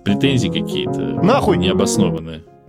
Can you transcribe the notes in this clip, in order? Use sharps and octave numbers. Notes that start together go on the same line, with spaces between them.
C#3
F2
E3
G#3
F#3
C#3
A#3
C#3
C#3
F2
F#3
A#3
E3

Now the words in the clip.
претензии какие-то Нахуй! необоснованные,